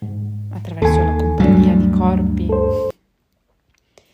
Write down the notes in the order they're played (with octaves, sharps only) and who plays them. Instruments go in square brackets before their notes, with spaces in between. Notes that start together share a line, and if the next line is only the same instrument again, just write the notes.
[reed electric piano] G#2
[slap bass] D#2 [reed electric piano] A4 G#5
[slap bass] D2 G2 A3 [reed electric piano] F#3 D4
[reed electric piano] A4 C5